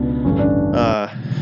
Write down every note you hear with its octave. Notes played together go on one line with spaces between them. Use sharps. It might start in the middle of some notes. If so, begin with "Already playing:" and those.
Already playing: C#2 B2 D4
A1 G2 D3 C#4
D4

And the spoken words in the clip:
uh,